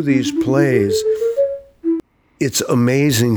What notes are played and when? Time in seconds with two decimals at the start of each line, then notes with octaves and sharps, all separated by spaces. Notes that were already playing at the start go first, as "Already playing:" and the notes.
0.08 C#4
0.24 D4
0.35 E4
0.46 D4
0.56 E4
0.72 G4
0.88 A4
1.04 A4
1.20 A#4
1.36 C#5
1.84 E4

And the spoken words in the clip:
these plays, it's amazing.